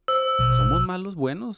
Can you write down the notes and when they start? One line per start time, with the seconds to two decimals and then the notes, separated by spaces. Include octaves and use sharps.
0.08 C5 E6
0.39 A1 B2